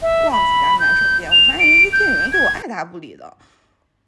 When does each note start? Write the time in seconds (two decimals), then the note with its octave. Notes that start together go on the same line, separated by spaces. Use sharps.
0.02 E5
0.32 B5
0.80 G6
1.32 F7
1.59 D7
1.93 G6
2.32 G#6